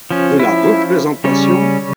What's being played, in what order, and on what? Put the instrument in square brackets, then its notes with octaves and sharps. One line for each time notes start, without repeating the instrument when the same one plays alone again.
[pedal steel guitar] F3 C#4
E4
C#3 G3 C#4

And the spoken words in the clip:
de la représentation